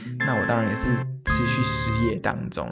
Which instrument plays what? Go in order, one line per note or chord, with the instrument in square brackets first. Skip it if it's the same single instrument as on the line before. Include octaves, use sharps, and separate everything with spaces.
[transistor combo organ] A3 C4 [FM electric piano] G#6 A6 C7
[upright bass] C3
[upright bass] D2 A2 [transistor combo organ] C5 C6 [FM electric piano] D#6 G#6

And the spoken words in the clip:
那我当然也是持续失业当中。